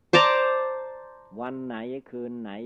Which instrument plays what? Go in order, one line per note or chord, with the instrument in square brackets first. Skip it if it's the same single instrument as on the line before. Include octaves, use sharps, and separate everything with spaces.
[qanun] C5 D5 A5 A#5